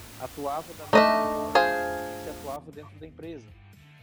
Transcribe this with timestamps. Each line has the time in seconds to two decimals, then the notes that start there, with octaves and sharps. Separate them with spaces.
0.93 A3 D4 D#4 D#5 E5
1.55 F4 G#4 C5